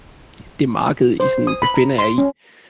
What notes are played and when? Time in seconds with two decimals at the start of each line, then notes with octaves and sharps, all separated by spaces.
1.20 C5
1.47 D#6
1.62 B5
1.74 A#5
1.98 C6
2.18 C#4